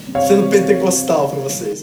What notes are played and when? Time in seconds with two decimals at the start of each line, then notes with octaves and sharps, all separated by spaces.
0.14 C3 C#5 F5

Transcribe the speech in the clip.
Sendo pentecostal para vocês.